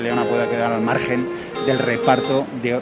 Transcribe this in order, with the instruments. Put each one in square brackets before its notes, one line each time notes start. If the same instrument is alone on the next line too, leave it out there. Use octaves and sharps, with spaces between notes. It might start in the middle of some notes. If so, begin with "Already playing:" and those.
[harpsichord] G#3 [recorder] F4
[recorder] C5
A#4
A#4
G#4
F4
A#4
[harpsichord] C4 [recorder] G#4
[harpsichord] C4 [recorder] A#4
[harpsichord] A#3
[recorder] G#4
A#4
[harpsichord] C4
[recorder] G#4
[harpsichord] C4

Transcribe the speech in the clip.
León pueda quedar al margen del reparto